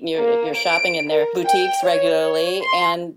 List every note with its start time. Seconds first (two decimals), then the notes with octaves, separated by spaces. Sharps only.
0.16 A#3
0.55 D7
1.08 A#4
1.46 G5
1.85 C#5
2.20 C#5
2.62 C6